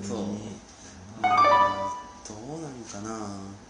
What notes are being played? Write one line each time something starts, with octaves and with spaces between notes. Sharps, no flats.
F#5
D#6
D6
D5
B5